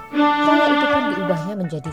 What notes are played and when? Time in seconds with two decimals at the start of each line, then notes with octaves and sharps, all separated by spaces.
0.15 D4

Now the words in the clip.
Toya itu pun diubahnya menjadi